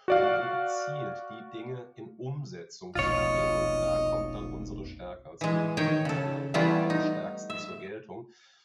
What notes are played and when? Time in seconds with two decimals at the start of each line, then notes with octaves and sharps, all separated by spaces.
0.08 F#4 D5 F5
2.95 F1 B1 F4 C#5 D#5
5.41 E3 G#3
5.77 D#3 C#5 G5
6.05 C#3 A4
6.54 E3 G3 A3 B3 E4 F4
6.90 D#4
7.50 E5